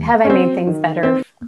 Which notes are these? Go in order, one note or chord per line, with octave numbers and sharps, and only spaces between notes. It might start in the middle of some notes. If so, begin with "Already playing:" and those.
C#4
F#3 C4
D#3
C4